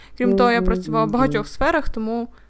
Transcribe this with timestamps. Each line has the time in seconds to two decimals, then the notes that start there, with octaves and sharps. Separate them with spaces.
0.24 G3
0.55 F#3
0.86 D#3
1.18 D3